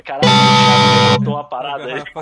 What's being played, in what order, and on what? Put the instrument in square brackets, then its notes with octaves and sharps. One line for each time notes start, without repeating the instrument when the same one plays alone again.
[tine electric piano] C3 G3 G#3 [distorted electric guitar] B4 A5